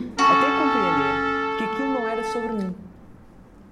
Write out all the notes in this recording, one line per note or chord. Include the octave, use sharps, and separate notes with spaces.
C#4 F#4 A4